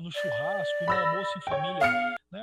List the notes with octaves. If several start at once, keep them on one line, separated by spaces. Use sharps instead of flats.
D5
B5 E6 A#6
C#5 G5
B3 F5 F6 C#7